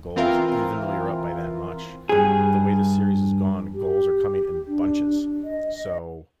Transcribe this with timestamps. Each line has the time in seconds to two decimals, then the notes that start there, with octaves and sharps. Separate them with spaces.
0.16 E3 C4 E4 F4 A#4
2.09 G2 G#4
3.74 G4
4.67 D4
5.44 D#5